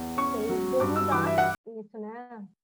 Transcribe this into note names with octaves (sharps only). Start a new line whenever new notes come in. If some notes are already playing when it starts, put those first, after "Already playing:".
Already playing: E2
C#4 C#6
F#3
G2 D6
E6
E3 D6
E5
F#5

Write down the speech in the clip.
fez desnudar isso, né?